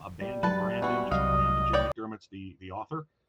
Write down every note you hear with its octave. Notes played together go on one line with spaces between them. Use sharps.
G3
F#3 B4 A5
E3 B3 E4 F#4
C2 F#3 C4 D#5 F5
C#5 D5 G5